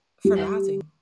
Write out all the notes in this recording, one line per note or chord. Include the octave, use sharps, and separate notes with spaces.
G3